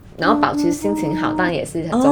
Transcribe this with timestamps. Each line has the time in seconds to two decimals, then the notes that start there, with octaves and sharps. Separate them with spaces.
0.23 D4
0.52 D4
0.81 D#4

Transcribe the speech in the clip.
然后保持心情好，当然也是很重要。